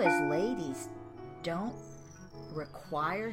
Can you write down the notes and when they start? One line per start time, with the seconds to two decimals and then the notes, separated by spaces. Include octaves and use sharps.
0.04 D4 F4 F5 A5 F#6 D7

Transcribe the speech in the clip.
as ladies, don't require